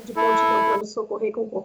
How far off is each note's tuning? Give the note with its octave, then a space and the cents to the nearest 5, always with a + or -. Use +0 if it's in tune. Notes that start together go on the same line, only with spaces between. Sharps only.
E4 +0 A4 +0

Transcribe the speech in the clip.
de prontidão para nos socorrer com